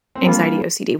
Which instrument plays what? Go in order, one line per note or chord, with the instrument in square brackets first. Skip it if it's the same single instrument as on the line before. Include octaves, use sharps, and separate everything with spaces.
[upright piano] C4
[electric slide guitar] G3 D4 F4 [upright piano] A#3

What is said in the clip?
anxiety OCD.